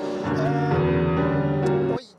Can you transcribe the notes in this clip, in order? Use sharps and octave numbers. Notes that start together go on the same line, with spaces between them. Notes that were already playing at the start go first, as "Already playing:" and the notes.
Already playing: G3 A#3 D4 F#4 C#5
F#2 D3 A#3
E2 C#3 F#3 B3
D3 G3 C#4
A#2 A#3 C#4 F#4